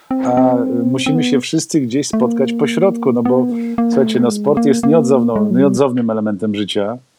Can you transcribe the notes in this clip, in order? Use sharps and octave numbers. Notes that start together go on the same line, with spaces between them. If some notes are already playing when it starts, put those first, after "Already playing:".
C4
C4
C4
B3
A3
A#3
B3
A#3
A#3
A3
G#3
A#3
A#3
G#3
F#3
G3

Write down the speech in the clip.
a y, musimy się wszyscy gdzieś spotkać po środku, no bo słuchajcie, no sport jest nieodzowną, nieodzownym elementem życia